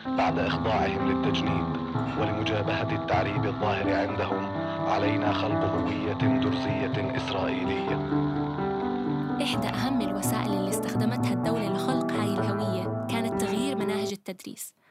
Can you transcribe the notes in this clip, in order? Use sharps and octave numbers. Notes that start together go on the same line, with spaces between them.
C4
E2
E2
G3
C4
E2
E2
E2
C2
E3
E3
E3
E3
C2
C2
G3
D4
G2
G2
E3
E3
D4
G2
E3
F2
F1
C3
F1
C3
C3
F1
F2
G3
D2
D3
D3
G3
B3
D3
B3
B1
B2
D4
B2
D4
A3
B2
B2
E3
G3
E3
A2
A2
A2
A2
G3
G3
G3
G3